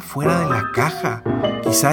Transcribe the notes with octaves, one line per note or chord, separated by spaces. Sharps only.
F1 C3 F#4 C#5 D6
D#6 E6 G6 A6
F#4 F5
C2 G2 A#2
A#2 G#3 D5 D#5 C7 F#7
A#3 E4 C#5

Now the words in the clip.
fuera de la caja. Quizá